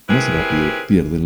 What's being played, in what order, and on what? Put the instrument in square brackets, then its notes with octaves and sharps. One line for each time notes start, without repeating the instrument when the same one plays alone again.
[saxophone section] C4 E4 G4 G#4 A#4 B4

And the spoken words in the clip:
más rápido pierden